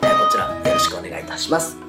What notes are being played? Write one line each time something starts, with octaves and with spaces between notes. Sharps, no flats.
D#5
D#5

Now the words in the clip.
こちらよろしくお願いいたします。